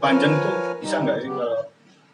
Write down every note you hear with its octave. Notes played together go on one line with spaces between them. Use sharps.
F3 A#4 B4 C#5 G#5
G3 D#4
C#3 B3 G4